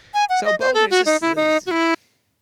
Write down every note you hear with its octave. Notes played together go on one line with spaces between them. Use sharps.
G#5
F#5
D#5
C5
A4
F#4
D#4
E4
D#4
F#4
E4